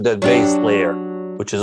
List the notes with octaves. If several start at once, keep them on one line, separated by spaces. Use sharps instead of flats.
F#3 D4 G4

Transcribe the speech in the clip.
that base layer, which is